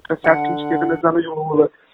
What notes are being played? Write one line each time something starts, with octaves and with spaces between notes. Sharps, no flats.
D3 F#5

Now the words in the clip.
processo que a gente teve nos anos Lula